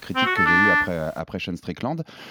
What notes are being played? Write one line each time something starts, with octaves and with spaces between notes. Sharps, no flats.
C4
F#4
A4
D4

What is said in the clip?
critiques que j'ai eues après après Sean Strickland.